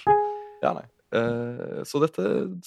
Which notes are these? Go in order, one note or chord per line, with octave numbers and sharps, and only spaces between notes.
G#4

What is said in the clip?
Ja, nei. Eh, Så dette